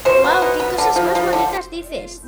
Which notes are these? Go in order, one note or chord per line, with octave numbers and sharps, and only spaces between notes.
B2 C5
B3
B2
B3
D3
F3
F3
D3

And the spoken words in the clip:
¡Wow! ¡Qué cosas más bonitas dices!